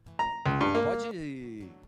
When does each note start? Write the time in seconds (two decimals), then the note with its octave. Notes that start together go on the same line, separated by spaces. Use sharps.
0.19 A#5
0.46 C#2
0.61 G2
0.75 A#3